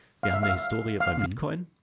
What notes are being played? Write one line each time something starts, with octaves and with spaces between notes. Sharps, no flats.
F5
E5
F5
F5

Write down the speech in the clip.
Wir haben eine Historie beim mhm. Bitcoin,